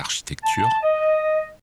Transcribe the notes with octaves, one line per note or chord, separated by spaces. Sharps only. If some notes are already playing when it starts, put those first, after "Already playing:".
A5
D#5